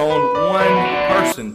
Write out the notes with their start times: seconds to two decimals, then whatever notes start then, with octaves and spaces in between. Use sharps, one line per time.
0.10 B4
0.35 D5
0.60 E3 B4
0.73 B2 F#4
0.85 D3
0.93 D4
1.09 B2 E4